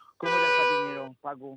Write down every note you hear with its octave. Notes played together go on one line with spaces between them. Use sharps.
G4 B4